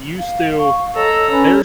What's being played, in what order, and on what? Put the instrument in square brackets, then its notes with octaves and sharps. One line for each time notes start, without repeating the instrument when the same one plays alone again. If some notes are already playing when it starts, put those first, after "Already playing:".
[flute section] F5
F5 C#6
[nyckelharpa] A4 A#5 [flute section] C#5 D#5 E6
[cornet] C#4 [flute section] B4 G#5 B5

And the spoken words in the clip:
you still they're